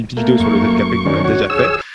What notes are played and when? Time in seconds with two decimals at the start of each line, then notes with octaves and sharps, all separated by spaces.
0.17 A3 A#3
0.40 F#2 C#6
1.06 D#3 C#4 D4
1.24 F#4 C#5
1.50 G#4 C#5 E6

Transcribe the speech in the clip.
une petite vidéo sur le ZKP qu'on a déjà fait,